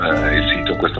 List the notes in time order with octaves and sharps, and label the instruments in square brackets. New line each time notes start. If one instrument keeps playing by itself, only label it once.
[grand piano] D4 [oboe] E5